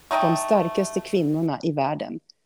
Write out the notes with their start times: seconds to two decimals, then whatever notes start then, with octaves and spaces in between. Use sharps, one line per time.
0.11 A3 D#4 D#5 G5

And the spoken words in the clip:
De starkaste kvinnorna i världen.